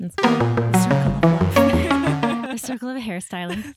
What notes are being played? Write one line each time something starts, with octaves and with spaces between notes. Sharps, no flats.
G4
A#3 B3 A#4
A#2
A#2
F#3
C#3
G1
E3
F#2
A#3 C#4 C#5
E2
C#4
D3
A#3